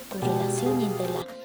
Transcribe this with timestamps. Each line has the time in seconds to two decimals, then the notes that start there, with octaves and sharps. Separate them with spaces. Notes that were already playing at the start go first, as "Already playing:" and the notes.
0.22 B2 G#3 G4
0.66 G#4